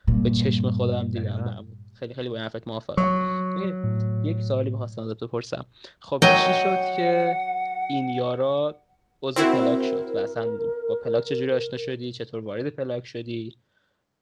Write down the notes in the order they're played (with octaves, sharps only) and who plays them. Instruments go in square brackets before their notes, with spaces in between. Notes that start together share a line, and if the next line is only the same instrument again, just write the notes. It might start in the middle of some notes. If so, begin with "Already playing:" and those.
[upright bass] G2 A#2
[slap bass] F#3 [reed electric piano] C#6
[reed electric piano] A2
[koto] F#3 D#5 G5 [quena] F#5
[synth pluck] C4 E4 F#4 [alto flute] A#4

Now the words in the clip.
به چشم خودم دیدم. خیلی خیلی با این حرفت موافقم. یک سوالی می‌خواستم ازت بپرسم. خب چی شد که این یارا عضو پلاک شد و اصلا با پلاک چجوری آشنا شدی؟ چطور وارد پلاک شدی؟